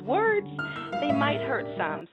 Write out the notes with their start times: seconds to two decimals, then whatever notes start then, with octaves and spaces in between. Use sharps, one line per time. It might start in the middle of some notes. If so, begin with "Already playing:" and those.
Already playing: D3
0.08 C#4
0.26 G3
0.42 D3
0.59 E4 F6
0.75 A#3 E6
0.92 G3 F5
1.09 A2 E5
1.26 A#4
1.43 G4
1.59 D4
1.76 G3